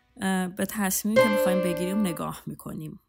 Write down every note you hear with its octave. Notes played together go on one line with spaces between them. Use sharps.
D4 C5